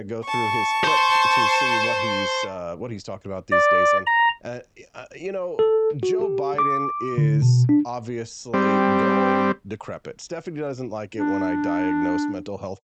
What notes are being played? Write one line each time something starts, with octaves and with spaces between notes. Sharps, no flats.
A5 C#6
C5 C6
D5
A#5
A4
F#4
G4
D6
D3
B2
D4
G3 C4
D4